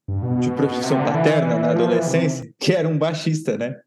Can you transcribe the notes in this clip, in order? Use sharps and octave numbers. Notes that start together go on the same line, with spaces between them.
G2
B2
C3
D3
E3
F3
E3
C3